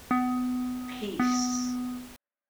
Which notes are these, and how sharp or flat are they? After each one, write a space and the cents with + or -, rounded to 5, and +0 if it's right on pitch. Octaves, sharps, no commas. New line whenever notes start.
B3 +25
B3 +15